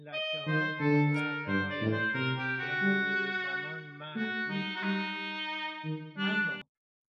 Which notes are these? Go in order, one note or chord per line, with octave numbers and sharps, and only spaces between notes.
D#5
D#3 C5
D3 A4
A#4
G2 C5
D5
A2
C5
C3 A#4
G4
F#4
G3
A3 F#4
G3 D#4
F#4
G3 D#4
D#3
G3 D4